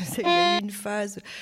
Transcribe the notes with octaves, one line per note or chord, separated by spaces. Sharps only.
F4